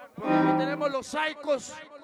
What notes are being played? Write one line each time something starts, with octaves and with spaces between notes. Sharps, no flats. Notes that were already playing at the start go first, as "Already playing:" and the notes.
E3 G3 C4 D#4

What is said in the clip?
Porque aquí tenemos los saicos